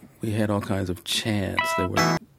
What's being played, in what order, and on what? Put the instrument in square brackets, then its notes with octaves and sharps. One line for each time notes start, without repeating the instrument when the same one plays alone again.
[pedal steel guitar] E5 B5
[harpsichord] B2 E3 E5 [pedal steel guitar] A3 D#4 E4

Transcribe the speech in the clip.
we had all kinds of chants. There were,